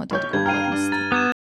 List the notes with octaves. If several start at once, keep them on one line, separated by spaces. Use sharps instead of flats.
B1 C#5 G6
G2 G3 G#6
F5 G5 A#5 F6 D#7
D4
A#5 A6
B3 D6 G#6 E7